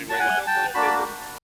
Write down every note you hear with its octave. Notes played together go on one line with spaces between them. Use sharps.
A5
F#5 G#5
G5 A5
A#3 D4 F#4 A5 B5